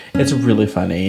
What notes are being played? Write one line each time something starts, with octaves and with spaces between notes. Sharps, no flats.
C#4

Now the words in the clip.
It's really funny.